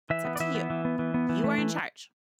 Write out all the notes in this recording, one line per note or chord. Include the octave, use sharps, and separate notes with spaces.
E3 E5
B3
D5
E3 E5
B3
E3
B3
E3
B3
E3
A3
E3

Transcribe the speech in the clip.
It's up to you. You are in charge.